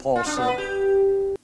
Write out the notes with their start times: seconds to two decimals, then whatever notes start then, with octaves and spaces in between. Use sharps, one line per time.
0.16 F4
0.26 D4
0.37 B3
0.47 B4
0.58 G4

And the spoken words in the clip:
Paul said.